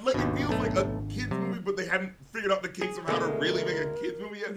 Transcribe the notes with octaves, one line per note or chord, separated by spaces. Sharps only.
G#1 D#2 B2 D4
B1 A3
C3 F#3 G3
G#4
D2 B2 G#3 A3 A#4